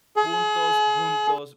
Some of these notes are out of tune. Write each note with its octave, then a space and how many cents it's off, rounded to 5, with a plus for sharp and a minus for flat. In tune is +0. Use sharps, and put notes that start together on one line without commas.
G#4 +35